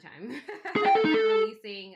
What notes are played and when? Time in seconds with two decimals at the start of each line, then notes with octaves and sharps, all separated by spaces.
0.76 G#4
0.86 G5
0.95 A4
1.05 D#4
1.14 A4